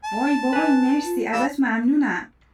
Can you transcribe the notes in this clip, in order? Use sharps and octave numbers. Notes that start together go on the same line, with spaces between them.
A5
B4 G#5
F4
E3 G3 F5 E6